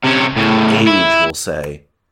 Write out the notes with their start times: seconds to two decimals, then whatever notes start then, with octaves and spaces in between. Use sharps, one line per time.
0.04 C3 C#4
0.37 A2 C#3
0.88 E4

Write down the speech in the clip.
age will say,